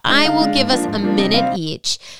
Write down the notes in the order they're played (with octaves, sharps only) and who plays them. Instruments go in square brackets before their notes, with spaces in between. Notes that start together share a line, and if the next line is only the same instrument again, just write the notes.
[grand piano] G#3 D4 D#5
D3 F5
G#3 D4
G#2
F3 A#3 D4
G#2
F3 A#3 D4
C3 D#5
G3 C4 F5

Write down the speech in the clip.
I will give us a minute each